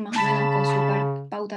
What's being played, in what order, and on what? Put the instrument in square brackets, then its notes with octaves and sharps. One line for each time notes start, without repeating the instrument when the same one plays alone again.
[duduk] C#3 [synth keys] A5 B5 E7